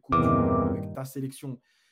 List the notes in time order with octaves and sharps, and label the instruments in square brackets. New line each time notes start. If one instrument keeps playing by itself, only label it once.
[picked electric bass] E2 [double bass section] G2 A#2 D#3 [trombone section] E3 A#3 C4 [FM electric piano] D6